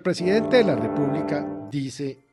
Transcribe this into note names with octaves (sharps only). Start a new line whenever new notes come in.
G#1 D2 G2 D#3 A3